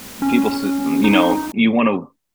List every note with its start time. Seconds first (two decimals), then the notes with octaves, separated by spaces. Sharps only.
0.22 C#4
1.04 D#4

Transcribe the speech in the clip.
people, you know, you want to